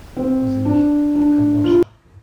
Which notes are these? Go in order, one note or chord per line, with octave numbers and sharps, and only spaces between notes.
C4
D4
D4
F4